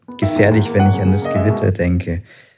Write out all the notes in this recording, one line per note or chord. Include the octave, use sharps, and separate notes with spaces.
B3
D#3 E5
E2
E2
A#3
F#3 F#5
C#3
C#3
A#3 D#5
G#3 E5
B2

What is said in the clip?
gefährlich, wenn ich an das Gewitter denke.